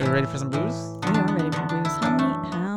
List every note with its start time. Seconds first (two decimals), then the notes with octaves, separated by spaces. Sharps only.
0.01 A2 E3 E4
0.53 A2 E3
1.02 E2 D3 B3
1.14 D4
1.28 B3
1.39 B3
1.52 E2 D3 B3
1.69 D4
1.85 E4
2.02 F#2 E3 D4
2.19 A3
2.52 B3